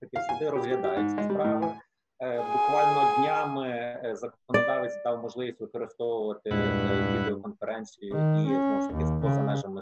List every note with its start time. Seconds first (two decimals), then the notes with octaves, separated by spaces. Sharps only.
0.16 F5
0.29 G#5
0.56 G4
0.71 G4
0.84 G4
0.97 G#2
1.18 G#3
1.30 G3
1.44 A2
1.62 G#5
2.40 G#4 G#5
4.54 D5
6.51 E2 G2 A#2 G#3 E4 B4 F#5
8.12 D#3
8.48 C#4
8.94 D#2
9.24 C#3